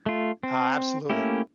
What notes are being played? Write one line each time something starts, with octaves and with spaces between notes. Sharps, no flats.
A3 F4
C4
A3 A#3 C#4 E4 G4